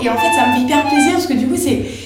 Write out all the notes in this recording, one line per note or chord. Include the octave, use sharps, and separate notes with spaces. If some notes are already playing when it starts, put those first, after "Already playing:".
A5
A5
G#5
G5